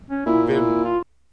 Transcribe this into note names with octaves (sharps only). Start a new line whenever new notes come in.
C#4
A#2 E4
E4
F4